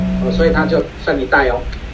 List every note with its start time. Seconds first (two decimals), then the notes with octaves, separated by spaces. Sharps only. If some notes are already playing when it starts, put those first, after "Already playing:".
Already playing: C2 A#2 F#3
0.52 C3 F3